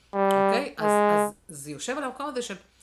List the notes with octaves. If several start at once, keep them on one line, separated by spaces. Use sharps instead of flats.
G3
G#3